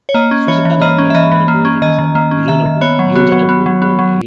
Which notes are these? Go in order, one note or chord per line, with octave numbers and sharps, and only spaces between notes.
C#5
A#3 D#5
C#4
E3 C#5
E3
A#3 D#5
C#4
E5
E3 D#5
E3
A#3
C#4
D#3 D#5
D#3
A#3
C#4
D#3 E5
D#3
B3 C#5
F#3
B3 F#4
F#3
B3
F#3
B3
F#3